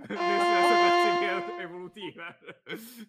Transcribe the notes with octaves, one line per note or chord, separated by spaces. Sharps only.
F4